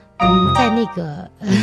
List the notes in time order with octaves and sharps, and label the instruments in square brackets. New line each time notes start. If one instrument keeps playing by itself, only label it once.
[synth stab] A1 F#3 A#5 [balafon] G3 F4 F5 [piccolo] D#6
[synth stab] F2 C3
[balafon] D5 [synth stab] G5 A#5 D6